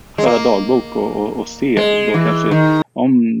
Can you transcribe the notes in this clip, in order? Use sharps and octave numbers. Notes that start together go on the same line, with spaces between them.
G#3
A#3
G#3
E3
D#3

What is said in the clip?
föra dagbok och, och, och, se, då kanske, om